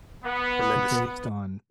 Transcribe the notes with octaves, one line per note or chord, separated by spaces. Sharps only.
B3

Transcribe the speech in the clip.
Tremendously. based on